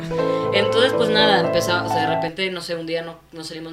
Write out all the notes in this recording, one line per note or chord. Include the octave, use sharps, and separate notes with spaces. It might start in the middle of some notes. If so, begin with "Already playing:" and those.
Already playing: E3
B4
A1 A4 C5
A2 B4
A4 C5
A1 B4
C5
E3 B4 D5
A1 B4 D5
A2 C5 E5
A1 A5
E3 F#5 A5
E5 G5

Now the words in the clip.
Entonces, pues nada, empezó, o sea, de repente, no sé, un día no, no salimos